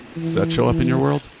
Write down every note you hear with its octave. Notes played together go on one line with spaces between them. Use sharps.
E3
E3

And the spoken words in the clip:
Does that show up in your world?